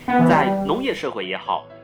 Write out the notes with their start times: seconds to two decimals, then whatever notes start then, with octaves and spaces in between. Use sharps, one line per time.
0.08 B3
0.19 E3
0.30 G3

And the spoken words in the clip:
在农业社会也好，